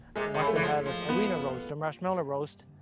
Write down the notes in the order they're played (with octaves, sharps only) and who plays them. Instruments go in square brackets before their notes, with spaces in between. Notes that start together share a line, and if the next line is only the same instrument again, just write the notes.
[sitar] C3 [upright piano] G#3
[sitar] C3
C#3
[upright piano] A3
[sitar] E3
F3
F3
[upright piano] B3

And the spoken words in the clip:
want to have a, a wiener roast, a marshmallow roast,